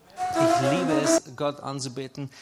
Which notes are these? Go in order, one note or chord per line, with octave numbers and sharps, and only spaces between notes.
F#5
E4
F5
C#5
C4
D#4
E4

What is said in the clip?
Ich liebe es, Gott anzubeten.